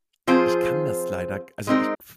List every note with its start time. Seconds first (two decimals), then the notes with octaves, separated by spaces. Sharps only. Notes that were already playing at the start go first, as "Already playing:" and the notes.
0.27 F3 C4 F4 G#4 C5
1.67 G#3 C4 D#4 A#4